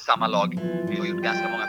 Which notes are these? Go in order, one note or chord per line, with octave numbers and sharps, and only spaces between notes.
F3 F#3 B3
E3 F4
G3
G5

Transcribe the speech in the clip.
samma lag. Vi har gjort ganska många